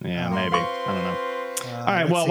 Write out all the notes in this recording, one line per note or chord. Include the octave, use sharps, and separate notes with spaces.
A#3 C6
C4 F4 B4 F5 C#6